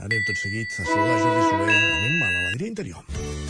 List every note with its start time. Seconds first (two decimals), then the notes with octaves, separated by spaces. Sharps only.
0.11 B6
0.86 E4 B4
1.68 G#6 E7 F7